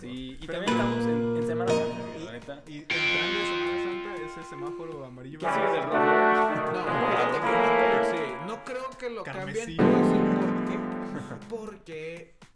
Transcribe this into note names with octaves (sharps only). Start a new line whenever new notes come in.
A#2 A#3 B4
F2 A#2 A#4 D#5
F4 G5
E3 G3 C#4
A3 D4 F#4
D#3
B1 A#2 C#3 F3 G#3
A3 A#3 C#4 E4 A#4 B4
A2 D3 F3 G3 G#3 B3